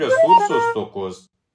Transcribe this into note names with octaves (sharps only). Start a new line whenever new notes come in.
C5
E5
A#5
G#4
A#4